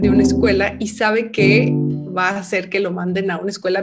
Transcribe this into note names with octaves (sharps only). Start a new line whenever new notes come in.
E2 C3 G3 C4
D3 F3 B3 D4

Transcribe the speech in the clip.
de una escuela y sabe que va a hacer que lo manden a una escuela